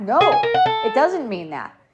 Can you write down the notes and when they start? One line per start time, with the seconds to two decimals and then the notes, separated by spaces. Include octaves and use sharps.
0.21 G#4
0.32 G#5
0.43 A#4
0.54 F#5
0.66 A4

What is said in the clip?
No, it doesn't mean that.